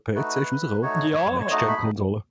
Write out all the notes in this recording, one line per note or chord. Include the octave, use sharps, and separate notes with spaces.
A3 D#4 F#4 B4
A3 D#4 F#4 C#5
C#5
A3 D#4 F#4 D#5
B5